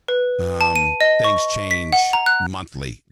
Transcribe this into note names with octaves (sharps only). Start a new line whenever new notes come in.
B4
A5
D#7
D#5
C#6
B6
F#5
A#5
F#6